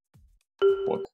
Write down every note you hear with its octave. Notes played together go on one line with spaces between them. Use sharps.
G4